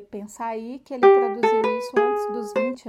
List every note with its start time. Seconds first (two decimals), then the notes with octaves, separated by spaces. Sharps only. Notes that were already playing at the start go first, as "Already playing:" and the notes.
1.03 G4
1.43 A4
1.64 B4
1.96 G#4
2.56 C5